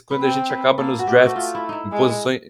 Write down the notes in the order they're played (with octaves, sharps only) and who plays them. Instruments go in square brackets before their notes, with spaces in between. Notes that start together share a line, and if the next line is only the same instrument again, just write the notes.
[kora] B4
[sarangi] C4 [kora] C5
[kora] B4
[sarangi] A#3 [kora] A4
[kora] F#4
[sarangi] A3 [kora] G4
[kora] F#4
F4
E4
D#4 E4
[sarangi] G#3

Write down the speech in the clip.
quando a gente acaba nos drafts em posições,